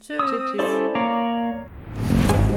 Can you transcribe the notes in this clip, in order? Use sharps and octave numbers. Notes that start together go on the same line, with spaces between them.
D#6 E6
C#4 E4 A4 C5 D5
A#3 C#5 D5 F5 A#5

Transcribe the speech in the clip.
Tschüss. Tschüss.